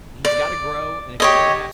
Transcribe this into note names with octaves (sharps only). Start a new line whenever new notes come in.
D5
G4 C#5 D#5